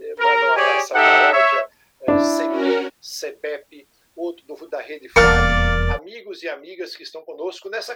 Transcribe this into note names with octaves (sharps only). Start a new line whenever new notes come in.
A#4
G4 G#4 C#5 D5 G5 G#5
D#4 G4 A4 E5 F#5
C#5 E5
D4 E4
C#4 F#4 A#4
D#1 E2 A#3 A#4 D5 F6 A6 C#7